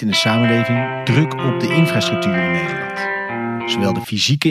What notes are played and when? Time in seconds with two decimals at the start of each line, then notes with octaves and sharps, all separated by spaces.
0.13 E4
0.44 C4
0.76 C3
1.07 C3
1.39 F3
1.70 E4
2.02 F3
2.34 C4
2.66 G3
2.97 G3
3.29 A#2
3.61 A#2